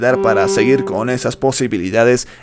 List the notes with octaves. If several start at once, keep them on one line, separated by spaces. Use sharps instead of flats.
G3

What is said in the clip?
dar para seguir con esas posibilidades